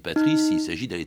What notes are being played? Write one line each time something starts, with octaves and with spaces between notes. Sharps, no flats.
D#4